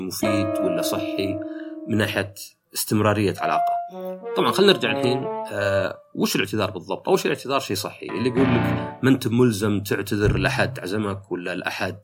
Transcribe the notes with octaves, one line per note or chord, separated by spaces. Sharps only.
D#4 E4 C#5 D#5
F5
F#3
A#3
F4
C#3
A3
D5
A2
F2 A#2 F#3 A3 D4
C3 D#4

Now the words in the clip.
مفيد ولا صحي من ناحية استمرارية علاقة. طبعا خلينا نرجع الحين آه وش الاعتذار بالضبط؟ أول شيء الاعتذار شيء صحي. اللي يقول لك ما أنت ملزم تعتذر لأحد عزمك ولا لأحد